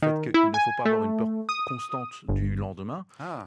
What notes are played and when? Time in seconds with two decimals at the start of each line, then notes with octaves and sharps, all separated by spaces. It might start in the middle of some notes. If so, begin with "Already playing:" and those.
0.02 D#3
0.34 E4
0.54 G#5
0.85 A3
1.49 D#6
2.28 G1